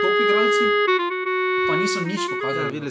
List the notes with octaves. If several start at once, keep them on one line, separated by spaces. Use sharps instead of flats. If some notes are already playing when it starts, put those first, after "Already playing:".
Already playing: G#4
F#4
F4
F#4
F#4
D#4
F4
F#4
G#4